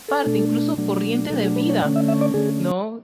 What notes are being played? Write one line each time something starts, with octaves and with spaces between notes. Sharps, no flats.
A4
B2 A3 D4
B2 F#3 A3 D4
B2 F#3 A3 D4 A4
G#4
B4
C#5
D3 A3 C#4 D5
E5
E5
D5
D3 A3 C#4 G#4